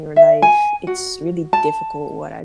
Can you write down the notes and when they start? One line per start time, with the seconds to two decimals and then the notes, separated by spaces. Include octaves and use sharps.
0.16 E5
0.42 G#5
0.87 F#4
1.53 A5